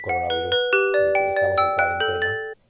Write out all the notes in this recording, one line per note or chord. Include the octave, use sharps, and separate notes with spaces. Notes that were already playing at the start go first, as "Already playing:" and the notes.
Already playing: B6
F#5
B4
B4
G4 F#6
D5
G5
D5
G5 E6
G5 F#6
A4 G6
A4 A6